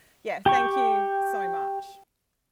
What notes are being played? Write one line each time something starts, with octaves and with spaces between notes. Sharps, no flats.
G4 G5 C#6